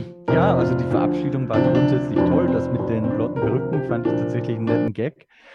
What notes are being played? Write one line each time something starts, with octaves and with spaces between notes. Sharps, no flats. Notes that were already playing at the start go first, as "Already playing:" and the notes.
Already playing: F3
F1 F2 C3 F3 A#4
F4
D2 D3 F3
D2 C3 F3 D4
C4
D4
F1 F2 F3 D4
C4
C4
F1 F2 F3
C4
D4
A#4
D2 C3 F3 G4
A#4
G4
F4
C2 A#2 F3 D4
A#2 F3 D4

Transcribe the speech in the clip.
ja, also die Verabschiedung war grundsätzlich toll. Das mit den blonden Perücken fand ich tatsächlich einen netten Gag.